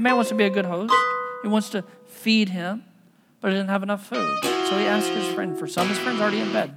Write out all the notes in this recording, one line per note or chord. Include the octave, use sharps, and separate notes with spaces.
C5
B4 C6 D#6
D#5
F3 E4 F#4 G#5
D#2 B2 E3 E4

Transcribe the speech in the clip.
man wants to be a good host. He wants to feed him, but he doesn't have enough food. So he asks his friend for some. His friend's already in bed,